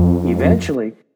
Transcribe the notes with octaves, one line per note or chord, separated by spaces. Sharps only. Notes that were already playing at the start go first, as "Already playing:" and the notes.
Already playing: F2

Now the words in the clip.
Eventually,